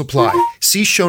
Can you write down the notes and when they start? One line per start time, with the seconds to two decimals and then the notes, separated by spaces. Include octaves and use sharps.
0.17 F4 C6
0.27 A5
0.33 F4 C6
0.38 A#5